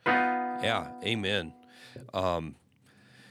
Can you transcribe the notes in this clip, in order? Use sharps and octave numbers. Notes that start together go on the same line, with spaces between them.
B3 D#4 F4 B4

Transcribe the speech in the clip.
Yeah, amen. Um,